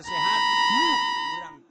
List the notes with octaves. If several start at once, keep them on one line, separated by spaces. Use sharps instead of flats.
A#5 B5